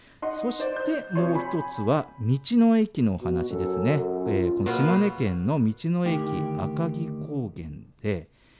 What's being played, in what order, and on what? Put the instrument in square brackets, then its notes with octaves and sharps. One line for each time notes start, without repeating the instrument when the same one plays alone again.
[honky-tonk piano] D#4 D#5 F#5 C6
D#4 C5 D5
G6
C3 F3 C#5 C6
G#5 B5
[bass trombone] B2 [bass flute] F#4
[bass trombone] F#2 [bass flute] A4
[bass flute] F4
[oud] B2 [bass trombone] A#3 [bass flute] A#4
[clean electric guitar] D2 D#3 G4